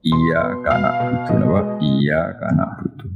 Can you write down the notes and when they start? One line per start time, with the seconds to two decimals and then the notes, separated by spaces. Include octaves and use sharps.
0.12 B2 C6
0.41 B3
0.70 B2 F5
1.00 B2
1.29 B2 D#5
1.58 G#3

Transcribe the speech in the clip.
Iya karena butuh no? Iya karena butuh.